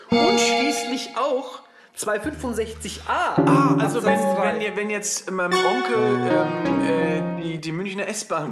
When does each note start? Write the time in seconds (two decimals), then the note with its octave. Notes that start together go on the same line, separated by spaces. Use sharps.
0.12 A#3 F5 G#5 C#7
2.24 D#2
3.38 D3 E3 C#4 D4 F4 G4
4.06 G3 C#5 G#5 A6
5.51 F#4 F#5 C#6 A6
5.95 B2
6.30 D#3 D#4
6.65 C2 C#4
6.96 F3